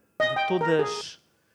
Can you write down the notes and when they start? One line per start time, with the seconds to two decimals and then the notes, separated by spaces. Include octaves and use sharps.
0.20 D#5
0.36 G5
0.61 A#4
0.79 G#4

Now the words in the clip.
de, todas,